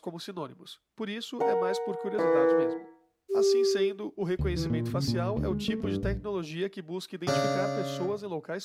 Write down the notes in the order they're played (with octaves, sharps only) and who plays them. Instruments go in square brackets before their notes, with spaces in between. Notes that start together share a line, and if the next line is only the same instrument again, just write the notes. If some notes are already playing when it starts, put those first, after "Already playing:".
[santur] A#4 F#5
[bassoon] E3 [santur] E4
[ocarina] G4
[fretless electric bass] D2
E3
A#2
C#3
A#2
D2
G#3
A3
G2
A#1
[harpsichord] C#3 D4